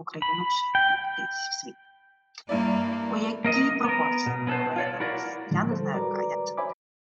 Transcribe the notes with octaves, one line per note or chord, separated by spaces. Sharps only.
B5
G5
G2 A#3 E4 D5
A#3 A#4 D#5
B3 A#4
B2
B3 C#4 A4 B4 C5
F4 C#5 D5
E4 F#4 A#4 D5
A2 D3 D#3 F3 G#3
G3 A4 C5
F#4 A#4 B4 D5 A#5 D6
C5 C#5 E5 G#5 B5 D6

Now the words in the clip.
Україну чи кудись в світ? У якій пропорції ми повернемось? Я не знаю, яка як це.